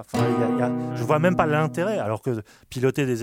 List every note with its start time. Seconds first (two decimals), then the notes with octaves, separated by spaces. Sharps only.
0.14 B2 D#3 B3